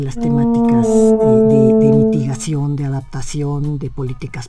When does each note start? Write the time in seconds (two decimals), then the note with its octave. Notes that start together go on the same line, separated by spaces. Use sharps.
0.14 A#3
0.83 A3
1.17 A3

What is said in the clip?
las temáticas eh, de, mitigación, de adaptación, de políticas